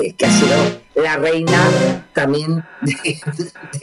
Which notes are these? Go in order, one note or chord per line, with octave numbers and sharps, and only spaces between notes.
A#2 F3 G#3 F5
C3 D#3 F#3 C5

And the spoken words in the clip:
que, ha sido la reina también de,